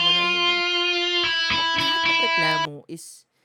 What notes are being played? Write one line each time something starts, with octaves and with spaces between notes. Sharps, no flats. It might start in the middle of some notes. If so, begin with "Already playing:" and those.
Already playing: F4
E4
E4
E4
E4